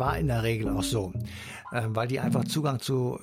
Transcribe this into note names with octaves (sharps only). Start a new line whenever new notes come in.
C2 A#2 G#4
G#1 C#4 F4 B4 D5 C#6
F2 A#2 G#3
G#5 B5 C6 D#6 F6
B2 D#3 F3 G3 A#3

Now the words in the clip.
war in der Regel auch so, äh, weil die einfach Zugang zu